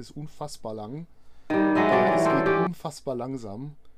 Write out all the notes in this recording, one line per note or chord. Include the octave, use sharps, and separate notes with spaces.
D#3 G3
F#3 G#3 D#5 E5
F#3 G3 C#5 D5
E3
A4 C5 D5
C#4 G4